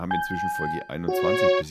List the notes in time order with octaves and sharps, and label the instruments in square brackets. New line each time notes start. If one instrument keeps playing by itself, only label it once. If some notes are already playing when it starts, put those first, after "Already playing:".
[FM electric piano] G#5 G6
[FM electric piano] F#4 [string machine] C#5